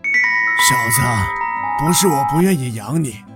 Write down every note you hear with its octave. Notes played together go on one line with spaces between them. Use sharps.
C#7
B6
B5 A#6
E6
B5 B6
B5
D#6
A#5
A#5
G#5
E6
G#5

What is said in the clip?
小子，不是我不愿意养你，